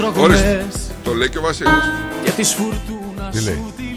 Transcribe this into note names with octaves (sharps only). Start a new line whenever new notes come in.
D#4